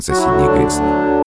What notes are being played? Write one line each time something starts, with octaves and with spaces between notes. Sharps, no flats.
F#3 F#4
E4
D3 F#4
D2 D4
D2
F#3
D3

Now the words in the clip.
соседнее кресло.